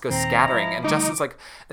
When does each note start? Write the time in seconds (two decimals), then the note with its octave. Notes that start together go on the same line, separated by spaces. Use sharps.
0.10 D#2 A#2 D#3 C4 A#5
0.45 F3 E4 D#5
0.84 D3 G3 A3 D#4 D6